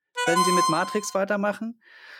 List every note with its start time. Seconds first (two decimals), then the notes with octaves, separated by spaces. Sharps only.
0.17 B4
0.26 F#5
0.36 C6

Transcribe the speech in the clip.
wenn sie mit Matrix weitermachen.